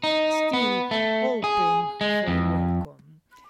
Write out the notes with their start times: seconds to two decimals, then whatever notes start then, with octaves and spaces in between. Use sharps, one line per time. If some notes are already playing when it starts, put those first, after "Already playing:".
0.04 D#4
0.53 B3
0.91 A3
1.44 G#4
2.01 G#3
2.28 F2